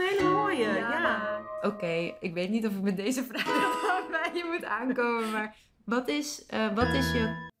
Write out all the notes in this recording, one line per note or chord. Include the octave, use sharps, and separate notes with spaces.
A2 D#3 F#4 C#5 B6
D#5 C6 D6
D#4 E4 G#4 B4
E2 E3 A#3 B5 G#6 A6